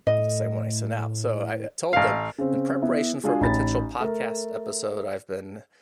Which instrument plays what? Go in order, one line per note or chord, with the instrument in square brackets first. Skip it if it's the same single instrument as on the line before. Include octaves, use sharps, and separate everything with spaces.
[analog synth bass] A2 [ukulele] D#5
[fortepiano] A1 F5
[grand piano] C#3 C4
B3 E4
G#3 D4 F4 F#4 G#4
A1 D#4 B5 A6
A3 A#4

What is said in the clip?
the same one I sent out. So I told them in preparation for a potential podcast episode, I've been